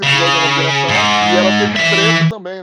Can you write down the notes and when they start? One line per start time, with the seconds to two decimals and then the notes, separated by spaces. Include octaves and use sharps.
0.03 C#3
0.89 G#2
1.76 E3 E5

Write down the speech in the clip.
episódios da Nova Geração e ela teve treta também,